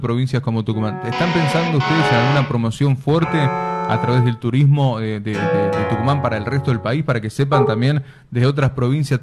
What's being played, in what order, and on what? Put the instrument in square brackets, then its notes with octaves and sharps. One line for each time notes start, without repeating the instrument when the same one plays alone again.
[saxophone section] F#3
[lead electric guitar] A#3 B3
[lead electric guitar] D#3 F#3 [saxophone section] G#3 E4 F#5
[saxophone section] G#4 D5 F#5
[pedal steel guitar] F3 F#3 [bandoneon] A4
[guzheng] E3 F3 C#4
F#2 F4
[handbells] G#4 A4 G5 A#5 D6